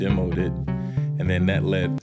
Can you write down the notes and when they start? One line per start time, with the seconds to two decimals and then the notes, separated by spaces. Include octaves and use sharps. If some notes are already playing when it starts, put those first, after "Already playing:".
Already playing: C3
0.09 C#2 D#3
0.32 E3
0.38 C3 F3
0.68 C3 F#3
0.97 D3
1.25 F#2
1.40 F#3
1.54 D3
1.83 D3 C4